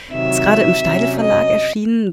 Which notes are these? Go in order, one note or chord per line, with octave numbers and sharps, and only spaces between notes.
C3 D#3 F#3 E5
C3 F#3 C#4
D#5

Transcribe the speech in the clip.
Ist gerade im Steidel Verlag erschienen.